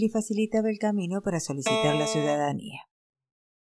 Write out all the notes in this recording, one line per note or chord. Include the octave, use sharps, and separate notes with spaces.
A3